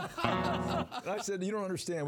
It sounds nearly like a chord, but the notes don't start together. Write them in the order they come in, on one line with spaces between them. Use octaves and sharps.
A#2 F3 F#3 E2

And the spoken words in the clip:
And I said, "You don't understand.